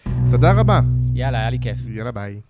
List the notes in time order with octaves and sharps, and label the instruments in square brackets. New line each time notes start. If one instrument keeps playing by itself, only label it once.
[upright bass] B1 F#2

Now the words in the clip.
תודה רבה. יאללה, היה לי כיף. יאללה, ביי.